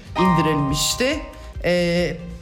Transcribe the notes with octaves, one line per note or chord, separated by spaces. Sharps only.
D#5 G5 A#5 C6 D6 D#6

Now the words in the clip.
indirilmişti. E,